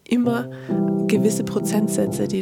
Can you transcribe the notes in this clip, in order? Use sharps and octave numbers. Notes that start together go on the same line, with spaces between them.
C3
E3 G3
C3
E3 G3
C#2